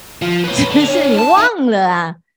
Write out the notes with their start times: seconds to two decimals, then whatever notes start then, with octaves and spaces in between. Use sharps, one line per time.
0.22 F3
0.44 B4 C#5
0.70 D3
0.87 D4 C#5
1.18 A5
1.37 D#4 E5